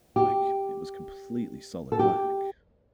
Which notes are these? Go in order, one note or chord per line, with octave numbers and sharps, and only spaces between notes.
G4
A4
G4